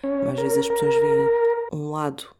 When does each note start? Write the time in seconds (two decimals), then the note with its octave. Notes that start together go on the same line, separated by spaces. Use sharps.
0.04 C#4
0.38 A#4
0.70 A#4